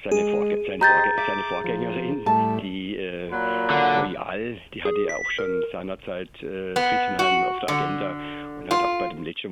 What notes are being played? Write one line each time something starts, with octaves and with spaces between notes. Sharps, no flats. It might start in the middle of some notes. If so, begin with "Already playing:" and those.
G#3 G#4
G4 C5 D#5 A#5 G6 A6
E5 D6
F3
A2 G3 A3 A5
A#2 F#3 B5
D3
G#4
B6
A#4
B3
F#4
D3
F4